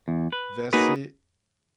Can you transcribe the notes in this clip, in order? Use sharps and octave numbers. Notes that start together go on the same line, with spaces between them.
E2
B4
A#3 D#4 F#4 G#4 B4 C#5